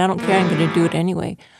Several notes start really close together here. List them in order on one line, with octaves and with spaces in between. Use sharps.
A#3 E3 F3 G3 A2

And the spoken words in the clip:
I don't care. I'm going to do it anyway.